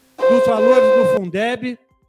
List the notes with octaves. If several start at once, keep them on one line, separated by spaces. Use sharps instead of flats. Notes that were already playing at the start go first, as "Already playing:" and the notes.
C5
C5